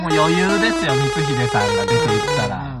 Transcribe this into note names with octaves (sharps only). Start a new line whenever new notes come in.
G#4
E4
G#4
B4
A#4
A#4
G#4
B4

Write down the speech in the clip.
もう余裕ですよ、光秀さんが出て行ったらう。